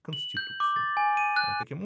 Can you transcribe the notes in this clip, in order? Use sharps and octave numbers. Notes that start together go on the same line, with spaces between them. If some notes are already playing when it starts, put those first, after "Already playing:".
F#7
G6
D6
A6
G#5
D#7
F#6